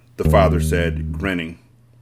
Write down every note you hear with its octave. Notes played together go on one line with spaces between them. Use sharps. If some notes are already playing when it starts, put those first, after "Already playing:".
D#2